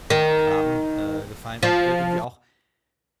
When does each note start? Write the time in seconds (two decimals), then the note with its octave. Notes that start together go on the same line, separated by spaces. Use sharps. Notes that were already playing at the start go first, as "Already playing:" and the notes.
0.10 D#3
1.63 F3